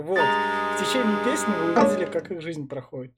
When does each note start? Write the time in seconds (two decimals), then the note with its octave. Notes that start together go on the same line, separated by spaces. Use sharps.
0.16 G2 G#3 A#5 A6
1.76 A#3 D4 C#5